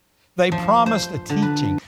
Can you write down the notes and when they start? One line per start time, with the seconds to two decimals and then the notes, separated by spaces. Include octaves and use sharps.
0.52 F3
0.86 C5
1.29 D3
1.42 B4